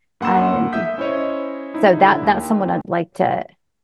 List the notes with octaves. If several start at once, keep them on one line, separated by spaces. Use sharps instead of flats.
G2 A#3 F#5 C6 E6 E7
E5 D#6 E6 G6 B6
C#4 E4 C5 C#5 D#5
D#4 E4
D3 E4
D#2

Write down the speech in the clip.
Um, so that that's someone I'd like to